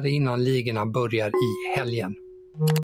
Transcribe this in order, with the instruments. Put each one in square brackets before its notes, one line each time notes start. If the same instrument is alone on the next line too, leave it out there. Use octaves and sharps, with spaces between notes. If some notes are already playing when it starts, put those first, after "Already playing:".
[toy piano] F#4
[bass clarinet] D#3